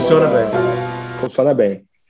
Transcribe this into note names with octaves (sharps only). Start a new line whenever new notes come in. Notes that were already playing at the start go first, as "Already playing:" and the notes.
Already playing: G3 C4 E4 G4
B2 B3 F4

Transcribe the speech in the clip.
Funciona bem. Funciona bem.